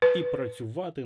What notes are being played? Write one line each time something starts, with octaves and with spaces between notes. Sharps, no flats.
B4